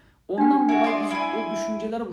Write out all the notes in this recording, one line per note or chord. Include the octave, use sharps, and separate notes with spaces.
D4 G4 G5
E4 F#4
D5 D#5 C6
E4 G#5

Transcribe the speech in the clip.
Ondan dolayı biz o düşünceleri